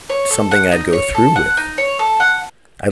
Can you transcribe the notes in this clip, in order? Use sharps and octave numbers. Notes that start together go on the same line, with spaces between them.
C#5
A4
F#5
D#4
C#5
A4
F#5
D#4
C#5
A4
F#5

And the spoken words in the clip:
something I'd go through with? I'd